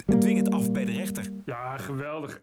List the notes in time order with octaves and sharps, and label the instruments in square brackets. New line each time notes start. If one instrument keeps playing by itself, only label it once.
[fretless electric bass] G3 A3 A#3